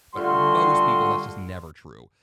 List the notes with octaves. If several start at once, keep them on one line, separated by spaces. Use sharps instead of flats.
D3 G3 A3 F4 F#4 C6